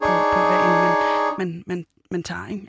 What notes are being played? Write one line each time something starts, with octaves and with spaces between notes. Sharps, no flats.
D4 D#4 G#4 C#5